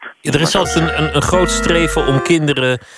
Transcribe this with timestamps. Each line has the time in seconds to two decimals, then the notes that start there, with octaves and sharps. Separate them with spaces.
0.64 D2 A#4 F5 F#5
1.34 G1 A3 B3 A#4 E5 A#5
1.97 F4 G4 C5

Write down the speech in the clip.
Ja, er is altijd een, een, een, groot streven om kinderen